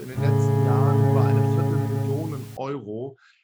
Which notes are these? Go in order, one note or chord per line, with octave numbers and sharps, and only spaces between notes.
A2 C#3